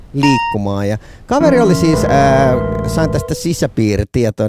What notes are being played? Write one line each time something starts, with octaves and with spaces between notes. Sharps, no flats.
A#5
E3 F3 C#4 A#4 E5 C6
A1 D2 G#3 B4